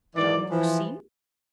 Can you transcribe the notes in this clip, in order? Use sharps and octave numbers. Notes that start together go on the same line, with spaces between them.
G#2 D#3 E3 D5
E3 F3